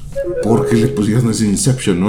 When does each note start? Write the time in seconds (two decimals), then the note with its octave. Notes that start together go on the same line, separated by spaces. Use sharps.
0.16 C#5
0.25 F4
0.35 B4
0.45 G#4